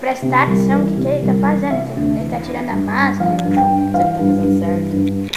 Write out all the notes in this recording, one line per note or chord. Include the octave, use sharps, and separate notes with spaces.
C3
C2
E3
C3
C2
E3
C3 E5
D2
E3
E3
G2
G2
F3 F5
G2
G5
G2
E3 F5
G2
G2
E3
G2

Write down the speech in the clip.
prestar atenção no que, que ele tá fazendo. Se ele tá tirando a máscara. Se ele tá fazendo certo.